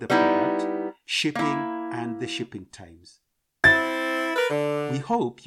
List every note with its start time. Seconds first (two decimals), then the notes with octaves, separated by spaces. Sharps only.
0.10 G3 B3 D#4 E4
1.35 A#3 E4
3.64 C4 E4 A6
4.36 A#4 B4
4.50 D3